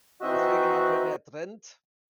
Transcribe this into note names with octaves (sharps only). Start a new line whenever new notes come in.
E3 C4 D#4 F#4 D#5 E5